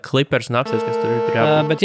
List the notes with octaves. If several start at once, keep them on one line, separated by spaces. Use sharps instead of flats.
A3 A#4